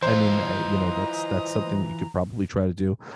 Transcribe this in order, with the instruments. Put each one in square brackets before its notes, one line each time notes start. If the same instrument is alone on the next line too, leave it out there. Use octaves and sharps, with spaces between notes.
[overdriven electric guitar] E3 F4 [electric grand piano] C5 [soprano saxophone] D#5 [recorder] A#5